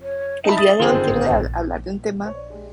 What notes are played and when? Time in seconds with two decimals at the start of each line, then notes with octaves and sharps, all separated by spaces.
0.01 C#5
0.45 D#4 E5 A5 B5
0.57 D#6 A6
0.80 D3 D#3 C4 F4 G#4 C5